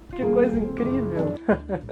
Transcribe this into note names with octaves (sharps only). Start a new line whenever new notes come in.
D#1 A#3 G#4
C4
F#1
F#2 D4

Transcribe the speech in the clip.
Que coisa incrível!